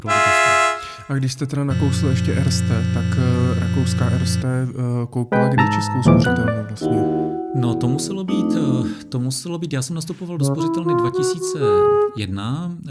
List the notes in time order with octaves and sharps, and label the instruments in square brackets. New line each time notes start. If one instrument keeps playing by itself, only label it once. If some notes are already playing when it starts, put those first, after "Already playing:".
[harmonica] F4 G#4 E5
[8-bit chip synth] F#2 A#2 F3
[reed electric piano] G#3 B4 G5
G#2 A5 A#5 E6
D#2 A#2 E3 F3 G#3 D6
F2 B3 F#6
D5
[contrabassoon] D#2 [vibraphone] E4 F#4 F#5
[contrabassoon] E2
[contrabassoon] F2 [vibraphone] A3 D4 D#4
[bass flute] C#3
E4
F4
F#4
F#4
G#4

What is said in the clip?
roli dostal. A když jste teda nakousl ještě RST, tak uh, rakouská RST uh, koupila kdy českou spořitelnu vlastně? No to muselo být, eh, to muselo být, já jsem nastupoval do spořitelny 2001,